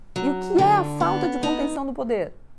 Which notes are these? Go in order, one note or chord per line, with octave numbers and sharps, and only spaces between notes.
F#3
D3
B3
D#4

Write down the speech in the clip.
E o que é a falta de contenção do poder?